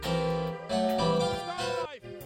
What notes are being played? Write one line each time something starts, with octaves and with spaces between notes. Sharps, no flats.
E3 C4 F4 A4 A#4
F#3 A3 F#5
E3 G3 C4 G4
F4 F5 G5 D6
F4 F#4 B4 C5 F#5